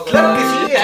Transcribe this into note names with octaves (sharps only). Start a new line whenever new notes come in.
A3 G4
C4